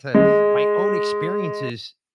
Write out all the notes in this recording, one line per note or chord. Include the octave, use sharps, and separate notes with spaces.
G#3